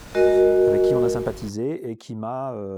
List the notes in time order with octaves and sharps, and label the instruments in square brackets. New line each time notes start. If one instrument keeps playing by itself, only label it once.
[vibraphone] G#3 F#4 A#4 D#5